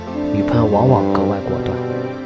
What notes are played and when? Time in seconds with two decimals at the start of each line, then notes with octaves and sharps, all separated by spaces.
0.15 D4
0.68 G2
1.44 B2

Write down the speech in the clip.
女朋友往往格外果断。